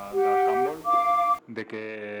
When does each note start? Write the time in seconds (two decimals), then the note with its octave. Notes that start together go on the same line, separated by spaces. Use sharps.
0.11 G4 F#5
0.86 F5 D6